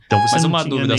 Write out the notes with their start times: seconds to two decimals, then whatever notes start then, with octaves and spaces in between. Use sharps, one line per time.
0.11 G#5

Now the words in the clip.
Então você Mas uma dúvida, nem...